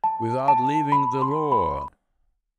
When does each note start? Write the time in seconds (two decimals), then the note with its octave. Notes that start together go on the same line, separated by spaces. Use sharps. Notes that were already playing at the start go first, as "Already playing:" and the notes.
0.04 A5
0.48 A5
0.92 B5
1.22 C6
1.52 B5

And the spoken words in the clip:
without leaving the lower.